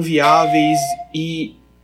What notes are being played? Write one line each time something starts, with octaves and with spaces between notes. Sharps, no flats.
F5